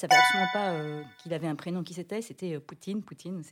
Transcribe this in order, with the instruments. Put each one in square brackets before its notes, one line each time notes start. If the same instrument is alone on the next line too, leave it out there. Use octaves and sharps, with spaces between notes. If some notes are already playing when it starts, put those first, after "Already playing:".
[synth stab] F#5 B5 A6 C#7